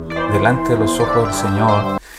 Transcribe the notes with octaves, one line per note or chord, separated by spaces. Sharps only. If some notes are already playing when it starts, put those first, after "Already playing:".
Already playing: E2
D5
E3 C5
E3
E2
D3 D5
E5
G5
G2
E5
G2
C5